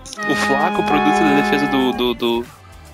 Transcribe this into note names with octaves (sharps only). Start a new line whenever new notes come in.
G#3 D#5 G#5
F#4 A4